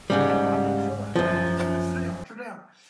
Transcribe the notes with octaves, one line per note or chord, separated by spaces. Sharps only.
G#2 C#3 G3
F#2 F3